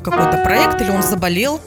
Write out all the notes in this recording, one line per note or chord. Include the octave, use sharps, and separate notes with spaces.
F4
D#3 A#3 D#4 F#4
D#3 A#3 D#4
F3 G#3 D#4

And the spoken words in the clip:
какой-то проект, или он заболел,